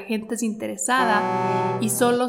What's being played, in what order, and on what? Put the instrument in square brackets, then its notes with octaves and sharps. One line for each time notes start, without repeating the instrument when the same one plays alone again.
[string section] B2 E3 G3 [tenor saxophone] F#3 [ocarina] A5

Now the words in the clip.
gente es interesada y solo